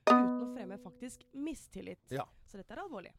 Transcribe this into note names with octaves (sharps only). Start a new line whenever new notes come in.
B3 D#5